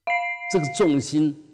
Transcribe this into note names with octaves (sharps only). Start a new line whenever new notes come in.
F5 C7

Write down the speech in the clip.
这个重心